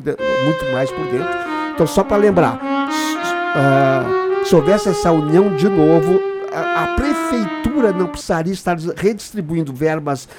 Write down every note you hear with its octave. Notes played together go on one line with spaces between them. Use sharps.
C5
C5
F#4
F4
D#4
D4
C#4
C4
C#4
D#4
F4
F#4
G4
G#4
G#4
G4
F4
E4
D#4
D4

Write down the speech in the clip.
muito mais por dentro. Então, só para lembrar, uh, se houvesse essa união de novo, a, a, prefeitura não precisaria estar redistribuindo verbas